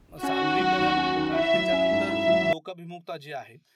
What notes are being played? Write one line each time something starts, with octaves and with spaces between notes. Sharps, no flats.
C#4 F#4
D#3
F#3
D#2
C#4
D#3
E4 E5
F#3
C#4
G#2 E5
E4
F#3